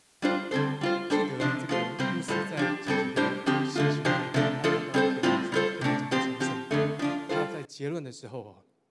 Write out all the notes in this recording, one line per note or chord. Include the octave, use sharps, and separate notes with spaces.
G3 D4 F4 C5
D3 G3 C4 A4 C5
G3 F4 C5
G3 D4 A4 C5
C3 F3 D4 F4 C5
F3 A3 F4 C5
C3 G3 C4 G4 C5
A2 G3 F4 A4 C5
F3 D4 G4
G2 G3 C4 A4
A2 G3 D4 G4 C5
D3 F3 C4 G4
D3 A3 F4
C3 F3 D4 G4 C5
C3 F3 A3 D4
F3 A3 D4 F4 A4
G3 C4 A4 C5
A2 G3 C4 F4
G3 F4 A4 C5
C3 A3 D4
F3 C4 G4 C5
F3 C4 G4
F2 D3 A3
F3 D4 F4
G3 F4 A4 C5